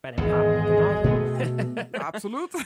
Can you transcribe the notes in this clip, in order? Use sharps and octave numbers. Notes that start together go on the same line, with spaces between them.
G#1 E2 G#3 G#4 D#5
B2 A3 B3